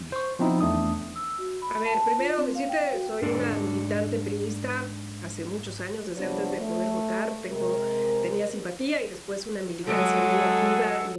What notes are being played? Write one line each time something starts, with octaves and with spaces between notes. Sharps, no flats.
C5 C#6
F3 B3 C4 D#4 E4
E2 A3 D4 D#6
E6
F#4
B5
A5
F4
C4
F5
G5
F#4
G#2 D4 G#4 A4 D5
C3 F3 G3 B3 D4 C#5
A3
C3 G#3 A#4
F#3 G#3 A4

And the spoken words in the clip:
México? A ver, primero decirte, soy una militante priista, hace muchos años, desde antes de poder votar, tengo, tenía simpatía y después una militancia muy activa y